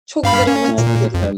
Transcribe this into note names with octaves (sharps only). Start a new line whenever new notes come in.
G2 F5 B5
C#4
A#2
F2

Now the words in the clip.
çok dramatik bir durum